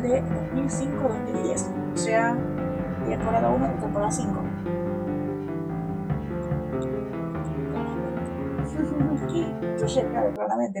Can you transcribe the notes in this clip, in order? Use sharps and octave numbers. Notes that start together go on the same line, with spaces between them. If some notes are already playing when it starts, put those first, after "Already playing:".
Already playing: E1 C3 E3
E2
G#1
E3
G#1
G#2
B3
F#3
G2
D3
F3
D3
G1
F2
F#1
C3
F#1
F2
A1
D3
A1
G2
G2
F3
G2
D3
G3
E3
A1
G2
D2
F3
D2
C3
G#3
E3
D#2
C#3
A#3
F3
F2
C#3
D2
F3
D2
C3
A3
F3
D2
D3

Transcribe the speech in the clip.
de 2005 a 2010, o sea, temporada 1 de temporada 5. Claramente. Entonces, claro, claramente